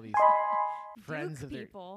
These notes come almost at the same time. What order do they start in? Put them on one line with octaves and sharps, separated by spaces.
G#5 C6 D#5 B5